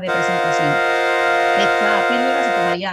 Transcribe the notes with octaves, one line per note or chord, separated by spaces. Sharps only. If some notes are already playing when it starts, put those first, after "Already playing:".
F4 A#4 C5 D#5 F5 F#5